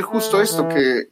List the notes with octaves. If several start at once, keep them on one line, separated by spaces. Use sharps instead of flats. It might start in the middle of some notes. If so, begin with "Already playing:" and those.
A3
E3
E3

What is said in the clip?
justo esto, que,